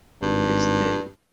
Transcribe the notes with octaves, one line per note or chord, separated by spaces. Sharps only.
G#1 G2